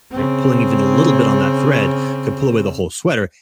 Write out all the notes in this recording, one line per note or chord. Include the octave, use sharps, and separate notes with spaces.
C#3 C4